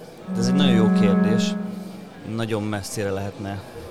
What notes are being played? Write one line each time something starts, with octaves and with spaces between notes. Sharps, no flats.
F#3 G#3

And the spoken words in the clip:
de ez egy nagyon jó kérdés. Nagyon messzire lehetne